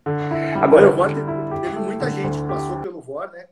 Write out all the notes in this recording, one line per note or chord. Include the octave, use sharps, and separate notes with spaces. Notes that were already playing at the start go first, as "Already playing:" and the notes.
D3
E4
G3
D3
D3
E4
G4
A3
D3
D2
G4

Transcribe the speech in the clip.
Agora, o VOR teve, teve, muita gente que passou pelo VOR, né?